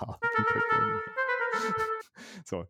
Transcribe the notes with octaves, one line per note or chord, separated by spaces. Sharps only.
A#4
A4
A#4
A#4
A4
C5
B4
A#4
A4
A4
A4